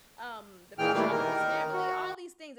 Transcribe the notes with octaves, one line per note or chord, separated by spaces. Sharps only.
A#2 E3 G#3 G5 F6
D#3 E3 G3 A3 A#3
D#3 A#4
F#4